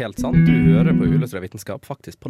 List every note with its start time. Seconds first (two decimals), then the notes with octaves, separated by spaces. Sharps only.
0.18 B3
0.33 E3
0.47 B3
0.62 E3
0.77 F#3
0.90 B3
1.05 D#3